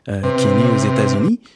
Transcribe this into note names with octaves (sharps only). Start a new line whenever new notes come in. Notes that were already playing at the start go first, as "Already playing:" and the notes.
C3 B4